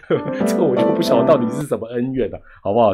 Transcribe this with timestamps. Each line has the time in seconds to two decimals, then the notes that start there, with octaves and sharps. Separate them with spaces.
0.15 D4
0.28 C4
0.40 G3 A3 B3
0.76 A3 C4 E4 A4 D5
1.06 E4
1.12 C3 B3 D4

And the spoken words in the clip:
呵这我就不晓得到底是什么恩怨了，好不好？